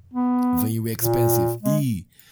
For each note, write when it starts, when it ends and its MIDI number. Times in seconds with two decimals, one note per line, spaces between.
0.14 0.66 59
0.97 1.53 46
1.62 1.78 56